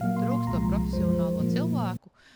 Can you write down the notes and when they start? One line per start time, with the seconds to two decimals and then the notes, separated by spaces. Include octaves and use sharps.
0.01 A#2 F#3 A#3 F5
0.16 C6
0.32 C6
0.47 C2 C3 F3 G#3 A#5
0.93 F#2 F3 G#3 C5
1.39 A#2 F3 A#3